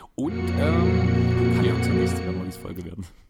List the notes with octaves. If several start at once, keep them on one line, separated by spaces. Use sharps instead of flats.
F2 A#2 A#3 F#4 C#7